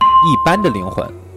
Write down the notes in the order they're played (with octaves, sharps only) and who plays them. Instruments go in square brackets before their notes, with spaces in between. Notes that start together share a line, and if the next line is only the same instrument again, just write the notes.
[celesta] C6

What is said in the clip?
一般的灵魂。